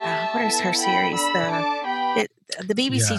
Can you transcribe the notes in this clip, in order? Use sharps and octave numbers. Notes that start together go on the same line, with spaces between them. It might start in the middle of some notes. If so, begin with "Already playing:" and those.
Already playing: A3 G4 E5 A5
B3 E4 A4
G5 B5
D4 A4 B5 E6
A5 D6
B3 G4 G5 B5